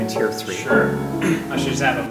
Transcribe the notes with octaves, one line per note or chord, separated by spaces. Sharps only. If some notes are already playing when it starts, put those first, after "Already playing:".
Already playing: A2 F#3 A3 C#5 F#5
A4 C#5
C#2 C#3 F#3 A3 A4 C#5
E4
E2 C#3 E3 C#4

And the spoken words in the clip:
the tier three. Sure. I should just have a